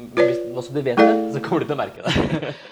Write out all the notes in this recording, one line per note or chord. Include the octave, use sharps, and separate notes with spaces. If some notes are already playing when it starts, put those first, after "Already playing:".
F4 B4 C#5 D5
A3 E4 G#4 A4 D5 F5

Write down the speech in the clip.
hvis, nå som du vet det, så kommer du til å merke det.